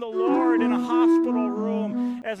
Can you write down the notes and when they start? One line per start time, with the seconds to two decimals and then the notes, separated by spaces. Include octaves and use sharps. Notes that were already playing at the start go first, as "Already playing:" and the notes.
0.13 F#4
0.27 C#4
0.34 E4
0.56 B3
0.89 E4
1.23 B3
1.55 G#3
1.89 B3